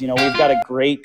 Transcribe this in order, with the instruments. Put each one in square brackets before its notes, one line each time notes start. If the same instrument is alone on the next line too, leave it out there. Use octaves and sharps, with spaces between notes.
[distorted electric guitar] G4 [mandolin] F5
[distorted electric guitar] F4